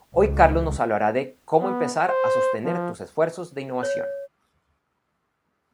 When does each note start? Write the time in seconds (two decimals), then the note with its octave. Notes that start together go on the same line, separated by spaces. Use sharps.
0.16 C#2
1.61 B3
2.08 C5
2.64 F3
3.83 C#5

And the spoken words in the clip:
Hoy Carlos nos hablará de cómo empezar a sostener tus esfuerzos de innovación.